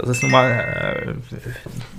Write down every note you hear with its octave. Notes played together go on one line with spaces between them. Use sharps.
E7
C7
A#6